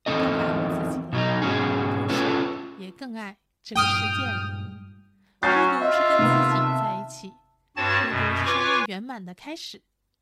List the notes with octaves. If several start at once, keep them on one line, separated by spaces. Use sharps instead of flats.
E2 D#3 G#3 C4 A4 D#5
B2 F#3 D#4
G#2 B2 D#3 F#3 C#4 G#4
C#4 F4 A4 B4 C#5
G2 A#2 G#3 G5 D#6 F6
F#3 C#4 F#4 G6 A6 C7
F4 D#5 E5
C3 D#3 B3 D#4
A5
G2 C4 F#4 C#5 A5 A6
F#2 B2
F4 B4 C#5 G#5 C#6 D6